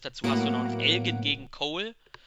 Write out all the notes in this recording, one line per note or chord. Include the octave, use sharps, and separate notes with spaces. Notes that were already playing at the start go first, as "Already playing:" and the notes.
A2 F#3 A#3 B3 F#5 D7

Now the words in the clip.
Dazu hast du noch Elgin gegen Cole.